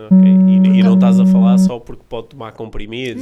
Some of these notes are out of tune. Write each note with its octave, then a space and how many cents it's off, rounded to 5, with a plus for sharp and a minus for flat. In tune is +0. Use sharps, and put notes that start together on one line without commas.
F#3 +25